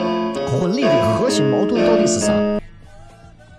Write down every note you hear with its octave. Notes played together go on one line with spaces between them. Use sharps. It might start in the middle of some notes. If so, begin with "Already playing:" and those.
Already playing: F3 A3 C#4 E4
C#3
F3 A3 C#4 E4
G#2
F3 A3 D4
G#2